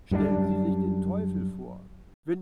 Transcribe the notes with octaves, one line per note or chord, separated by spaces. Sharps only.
F#2 G3 B3 D4